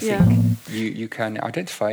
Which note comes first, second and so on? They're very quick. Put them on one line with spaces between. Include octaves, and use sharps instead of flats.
F3 A2 A#3 B3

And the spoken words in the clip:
think you you can identify.